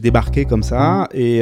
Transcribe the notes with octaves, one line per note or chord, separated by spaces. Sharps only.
B1
B1
B1
B1
A#2 C#4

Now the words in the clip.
débarqué comme ça et